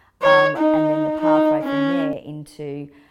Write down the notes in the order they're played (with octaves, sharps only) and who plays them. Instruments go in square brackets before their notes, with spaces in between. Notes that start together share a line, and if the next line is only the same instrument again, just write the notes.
[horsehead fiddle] C#5
D#4
D#4
C#4